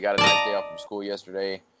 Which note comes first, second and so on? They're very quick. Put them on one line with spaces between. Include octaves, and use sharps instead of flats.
D5 A5 D#5 A#5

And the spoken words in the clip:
Got a nice day off from school yesterday,